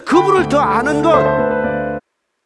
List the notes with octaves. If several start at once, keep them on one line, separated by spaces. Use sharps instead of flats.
D3 G5 B5
D2
D3
D3
D2 C5 E5
A4 C5
D2 B4
B4
D2 D5 F5